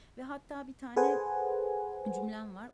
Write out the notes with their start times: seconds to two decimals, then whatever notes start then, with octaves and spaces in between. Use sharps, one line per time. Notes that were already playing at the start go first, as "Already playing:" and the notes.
0.96 G#4 A4 B4 C5 F#5 G#5